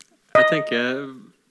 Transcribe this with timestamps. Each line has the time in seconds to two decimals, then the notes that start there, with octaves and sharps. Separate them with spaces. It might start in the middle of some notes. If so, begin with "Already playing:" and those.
0.35 D#5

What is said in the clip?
jeg tenker